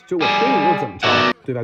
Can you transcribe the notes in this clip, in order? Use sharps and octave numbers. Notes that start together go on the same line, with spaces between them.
G3 G#4
B3 F#4 A#4 D5 E5 F#5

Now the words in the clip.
就我推你又怎么着，对吧？